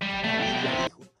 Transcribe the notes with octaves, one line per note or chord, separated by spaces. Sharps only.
G3
A3
B2 G5
C3 C4